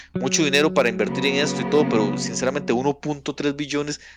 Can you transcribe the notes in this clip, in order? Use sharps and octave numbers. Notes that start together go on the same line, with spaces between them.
F#3
C#3 A#3 B3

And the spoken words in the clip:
mucho dinero para invertir en esto y todo, pero sinceramente 1.3 billones